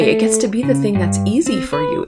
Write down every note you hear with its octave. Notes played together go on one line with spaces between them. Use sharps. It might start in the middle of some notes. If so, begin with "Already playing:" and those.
A3
C#3
G2
C4
B4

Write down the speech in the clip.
It gets to be the thing that's easy for you.